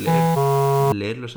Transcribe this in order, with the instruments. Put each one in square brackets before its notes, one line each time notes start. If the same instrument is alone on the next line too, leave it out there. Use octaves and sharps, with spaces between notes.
[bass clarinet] E3
C#3